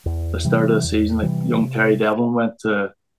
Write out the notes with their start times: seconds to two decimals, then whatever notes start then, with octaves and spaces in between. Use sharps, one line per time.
0.06 E2
0.44 C3 E3 G3
0.84 E2
1.23 C3 E3 G3
1.61 C3